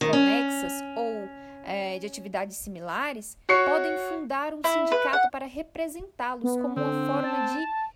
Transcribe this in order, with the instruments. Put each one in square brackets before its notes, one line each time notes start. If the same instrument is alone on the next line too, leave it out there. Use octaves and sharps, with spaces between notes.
[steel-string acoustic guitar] D#3
C#4
[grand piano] F#4 C#5 C7 C#7
[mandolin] E4
B4
F#5
[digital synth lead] B3
[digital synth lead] D3 [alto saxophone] C4
[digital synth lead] A5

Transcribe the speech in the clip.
conexas ou é, de atividades similares podem fundar um sindicato para representá-los como uma forma de